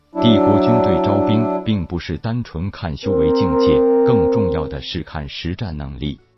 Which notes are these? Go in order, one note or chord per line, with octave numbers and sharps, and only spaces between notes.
F#3 D4 E4
C4 A#4